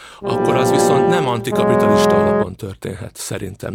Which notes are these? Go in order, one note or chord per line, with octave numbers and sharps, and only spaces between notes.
B1 A#2 F3 G3
E2 B2 F#3 G#3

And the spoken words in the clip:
akkor az viszont nem antikapitalista alapon történhet, szerintem.